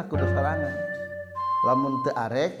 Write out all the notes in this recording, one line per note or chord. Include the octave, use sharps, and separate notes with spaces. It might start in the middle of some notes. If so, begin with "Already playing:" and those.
F#2 F3 D5
C6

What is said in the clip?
nah aku dosarangan lamun teu arek